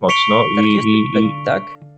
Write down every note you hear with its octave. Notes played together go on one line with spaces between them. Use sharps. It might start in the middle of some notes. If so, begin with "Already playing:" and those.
C#6 B6 C#7 D7 F7 G7